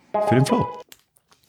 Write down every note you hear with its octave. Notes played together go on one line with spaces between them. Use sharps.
G#3
G#4
B4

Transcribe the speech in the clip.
für den Flow.